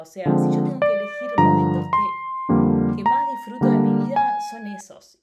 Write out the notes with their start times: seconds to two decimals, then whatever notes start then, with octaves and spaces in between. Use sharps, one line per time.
0.26 D3 F3 G#3 C4
0.82 D5
1.38 G2 D3 F3 A#5
1.93 C6
2.49 F2 D3 G3 A#3 D4
3.06 A#5
3.61 D3 G3 A#3 D4
4.16 G#5